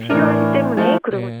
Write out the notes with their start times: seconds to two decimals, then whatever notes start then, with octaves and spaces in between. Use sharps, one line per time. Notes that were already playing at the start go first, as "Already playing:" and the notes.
0.10 A2 E3 A3 D4 A#4
0.77 F3 A3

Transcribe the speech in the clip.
필요하기 때문에 그리고 네.